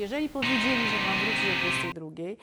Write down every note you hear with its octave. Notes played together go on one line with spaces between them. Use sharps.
C3 D#4